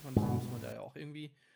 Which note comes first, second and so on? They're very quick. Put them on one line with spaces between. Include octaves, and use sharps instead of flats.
G#2 D3 B2